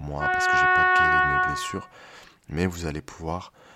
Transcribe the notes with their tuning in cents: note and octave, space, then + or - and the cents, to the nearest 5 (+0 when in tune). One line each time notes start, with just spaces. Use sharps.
F#4 -10